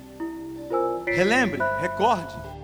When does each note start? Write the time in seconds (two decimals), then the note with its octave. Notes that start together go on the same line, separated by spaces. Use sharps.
0.20 E4
0.70 F4 A#4 C5 G#5 E6
1.07 F4 C#5 A6 B6 C7 D7
1.60 C5 E5 B5 F#6